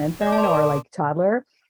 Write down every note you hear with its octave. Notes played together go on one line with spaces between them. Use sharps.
D5
D6
A5
C6
A#4